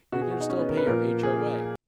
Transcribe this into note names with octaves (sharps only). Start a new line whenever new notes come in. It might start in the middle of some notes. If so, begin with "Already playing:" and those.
B2 F#4
G#4
F#4
D#4
C#4
B3
A#4
B4
A#2 F3 A#4
G#4